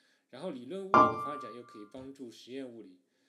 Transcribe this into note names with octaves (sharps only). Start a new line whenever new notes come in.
C6 D6 F6